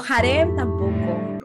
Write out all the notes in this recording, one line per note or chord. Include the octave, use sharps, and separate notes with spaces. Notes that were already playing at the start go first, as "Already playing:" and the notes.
F2 G#2 A3 E4 G4
A2 D3 G3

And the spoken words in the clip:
harem tampoco.